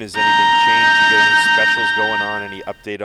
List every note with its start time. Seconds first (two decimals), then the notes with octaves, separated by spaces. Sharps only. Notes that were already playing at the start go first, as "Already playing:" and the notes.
0.16 A#5 G6